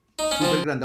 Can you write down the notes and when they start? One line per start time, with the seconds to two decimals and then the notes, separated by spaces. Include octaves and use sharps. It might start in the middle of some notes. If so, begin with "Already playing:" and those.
0.19 D#4
0.31 C#4
0.42 F3 C4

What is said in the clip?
súper grande.